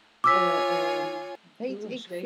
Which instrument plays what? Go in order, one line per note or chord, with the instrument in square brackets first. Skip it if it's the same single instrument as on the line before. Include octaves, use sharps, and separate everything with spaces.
[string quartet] F4 C#5 G#5 [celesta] D6 E6 B6